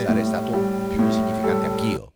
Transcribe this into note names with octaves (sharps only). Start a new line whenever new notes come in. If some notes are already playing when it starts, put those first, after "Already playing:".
Already playing: G3
A2
G3
A2
G3 A4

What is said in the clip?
sarei stato più insignificante anch'io.